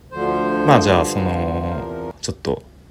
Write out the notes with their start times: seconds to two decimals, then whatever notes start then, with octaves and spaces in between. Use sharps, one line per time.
0.12 D2 D3 F3 C5
0.90 G2 D3 F3
1.68 E2 C3 F3 A#4